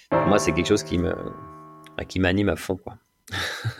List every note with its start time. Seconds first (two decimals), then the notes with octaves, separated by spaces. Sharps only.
0.12 D#2 E4 C5 D5 A#5 E6